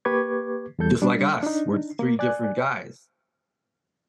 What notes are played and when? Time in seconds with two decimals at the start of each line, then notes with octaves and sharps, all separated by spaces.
0.05 A#3 G4 B4 C#6 D6 G#6
0.79 E2 G3 A4 G6
1.02 G3 D4
1.43 D4 D#4
1.99 A#3
2.19 D5 G#5 F#6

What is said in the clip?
Just like us, we're three different guys